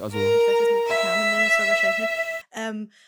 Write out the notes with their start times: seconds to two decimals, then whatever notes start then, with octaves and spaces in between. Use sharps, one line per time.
0.12 A#4 A#5
0.87 E5